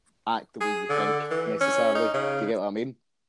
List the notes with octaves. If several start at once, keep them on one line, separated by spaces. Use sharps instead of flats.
G#4
D3
E3
C#4
D#4
C#3